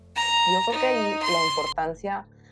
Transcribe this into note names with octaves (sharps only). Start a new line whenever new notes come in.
A#5
D#4
C6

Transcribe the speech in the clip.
Yo creo que ahí la importancia